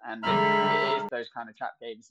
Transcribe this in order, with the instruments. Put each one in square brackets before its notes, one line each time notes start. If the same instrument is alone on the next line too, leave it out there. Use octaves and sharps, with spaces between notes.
[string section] D3 G3 G#3 [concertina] E5 B5 F6 [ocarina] A#5